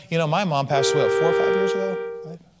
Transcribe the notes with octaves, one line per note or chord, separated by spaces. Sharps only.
G4 A#4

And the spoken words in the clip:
You know, my mom passed away what, four or five years ago, five,